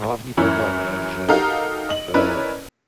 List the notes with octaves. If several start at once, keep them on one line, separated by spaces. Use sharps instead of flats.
F#2 E3 C#4 E4
D#4 F#4 G4 A4 A#4 F5
D#5 F#7
C#4 E4 A#4 B4 D5 D#5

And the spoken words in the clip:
hlavní problém je, že eh,